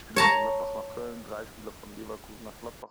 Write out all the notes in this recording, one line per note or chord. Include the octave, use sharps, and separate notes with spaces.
C#5 A5 A#5